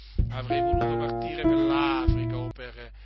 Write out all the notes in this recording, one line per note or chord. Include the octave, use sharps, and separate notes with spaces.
A#2
F4
A2
A#2
B2 E4
A#2